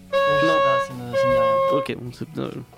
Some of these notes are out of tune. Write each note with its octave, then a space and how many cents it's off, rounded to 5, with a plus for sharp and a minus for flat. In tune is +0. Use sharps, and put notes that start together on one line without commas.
C#5 -10
C#5 -45